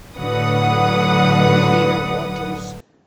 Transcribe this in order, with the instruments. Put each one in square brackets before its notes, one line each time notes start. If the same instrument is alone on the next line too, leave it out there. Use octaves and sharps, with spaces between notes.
[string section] A2 D3 F#3 B4 F#5 D#6